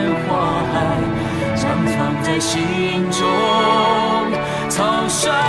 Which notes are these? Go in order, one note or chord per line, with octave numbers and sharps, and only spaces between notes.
F1 F#2 D3 D#3 A#3
B4 C#6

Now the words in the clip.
花海，长藏在心中。草山